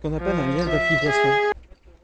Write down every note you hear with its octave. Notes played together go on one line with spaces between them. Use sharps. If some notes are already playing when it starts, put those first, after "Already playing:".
F3
E5
G#4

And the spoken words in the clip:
qu'on appelle un lien d'affiliation.